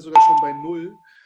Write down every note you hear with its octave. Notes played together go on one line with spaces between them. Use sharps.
A5